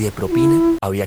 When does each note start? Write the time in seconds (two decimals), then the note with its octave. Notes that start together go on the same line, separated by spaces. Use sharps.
0.27 F#4
0.31 E4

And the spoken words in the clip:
de propina había